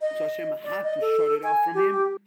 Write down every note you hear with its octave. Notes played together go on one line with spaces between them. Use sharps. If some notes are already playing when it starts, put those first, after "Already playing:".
D#5
D5
D#5
A4
G#5
G4